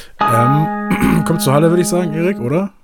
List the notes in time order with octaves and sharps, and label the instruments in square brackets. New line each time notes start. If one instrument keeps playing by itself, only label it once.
[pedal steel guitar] G#3 G#5 D#6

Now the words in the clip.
Ähm, kommt zur Halle, würde ich sagen, Erik, oder?